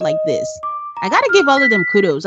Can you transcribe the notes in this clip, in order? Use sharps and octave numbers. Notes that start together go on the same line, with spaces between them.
D#5
D6
A#5
F6
B6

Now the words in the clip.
like this. I got to give all of them kudos.